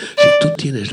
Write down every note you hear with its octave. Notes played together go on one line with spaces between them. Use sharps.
D5